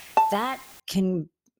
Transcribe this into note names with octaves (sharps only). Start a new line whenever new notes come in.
A5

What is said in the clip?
that can